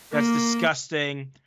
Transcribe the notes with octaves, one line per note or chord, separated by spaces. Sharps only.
A#3